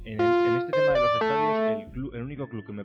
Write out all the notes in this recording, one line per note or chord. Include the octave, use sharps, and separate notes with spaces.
F4
C5
D5
A3